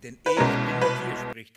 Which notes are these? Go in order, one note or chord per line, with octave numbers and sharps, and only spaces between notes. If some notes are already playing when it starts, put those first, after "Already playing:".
B4
C2 B2 G#3 C#4 A#4
B4